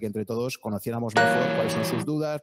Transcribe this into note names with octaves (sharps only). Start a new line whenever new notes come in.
E3 F#3 G3 A#3 C#5 F#6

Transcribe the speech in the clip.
que entre todos conociéramos mejor cuáles son sus dudas,